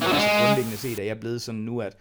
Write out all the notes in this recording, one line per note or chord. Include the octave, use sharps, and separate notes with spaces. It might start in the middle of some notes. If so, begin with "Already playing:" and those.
E3
F#3
D3
G#3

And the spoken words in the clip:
Men altså grundlæggende set er jeg blevet sådan nu, at